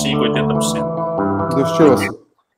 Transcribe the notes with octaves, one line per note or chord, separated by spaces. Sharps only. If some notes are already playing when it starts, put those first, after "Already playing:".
Already playing: D2
D3
D2
E3
E3
E3
G2
E3
E3
G2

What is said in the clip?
80%. Deus te ouça.